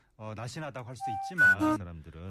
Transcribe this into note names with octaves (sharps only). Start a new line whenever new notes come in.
G5
F#6
D#4